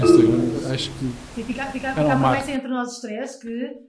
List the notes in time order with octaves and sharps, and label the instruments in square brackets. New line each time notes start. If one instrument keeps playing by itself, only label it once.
[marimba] E4 F4 A4 D#5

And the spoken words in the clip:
Instagram, acho que. Sim, fica, fica, fica um a promessa entre nós os três que